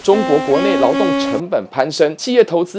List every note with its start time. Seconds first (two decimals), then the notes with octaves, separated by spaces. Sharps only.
0.12 C4
0.53 C#4
0.93 C#4